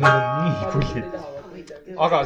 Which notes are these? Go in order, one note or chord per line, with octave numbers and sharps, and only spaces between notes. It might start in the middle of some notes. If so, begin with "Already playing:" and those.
D#5 G#5 C#6 D#6 F6 G6